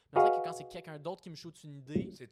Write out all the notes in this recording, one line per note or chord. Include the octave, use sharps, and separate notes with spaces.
F#4 G#4 B4 D#5 F5